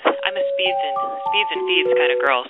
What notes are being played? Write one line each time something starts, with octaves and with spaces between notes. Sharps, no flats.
C#5
C#5
G5
D6
A5
F#4
B4